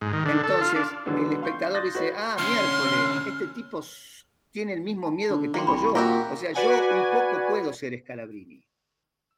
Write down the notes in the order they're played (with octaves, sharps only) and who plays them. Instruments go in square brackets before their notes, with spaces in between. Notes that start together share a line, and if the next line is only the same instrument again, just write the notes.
[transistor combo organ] G#2
D#3
D3
A4
F4
D4
[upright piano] D3 E3 F#3 G#3 B3 D4
F5 C6 C#6 G6 C7
C6 D#6 F#6 G6 A6 A#6
D#4 F#4 A4 B4 C#5
[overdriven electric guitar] D2 C#4 [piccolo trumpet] C6 [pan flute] F6
[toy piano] A5
[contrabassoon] D3
[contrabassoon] D#3 [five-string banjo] A#3 [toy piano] C5 G5 C6
[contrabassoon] C2 [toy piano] D4 B5 C#6
[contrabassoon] A#2 [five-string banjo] F#4 G4 A#4 [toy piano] F5 C#6 E6
[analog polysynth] F#4 B4 D5 F#5 G#5